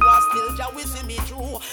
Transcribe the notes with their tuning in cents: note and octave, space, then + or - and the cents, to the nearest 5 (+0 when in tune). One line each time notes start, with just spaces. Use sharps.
D#6 +5